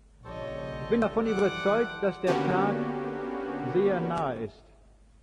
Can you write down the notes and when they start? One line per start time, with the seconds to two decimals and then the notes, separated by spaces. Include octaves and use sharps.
0.24 A#1 C#3 F3 G3 A4 C5 C#5 D#5
1.25 F#2 E3 F#5 D6
2.27 D3 A#3 B3 C#4 F#4 G4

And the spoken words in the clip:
Ich bin davon überzeugt, dass der Tag sehr nahe ist.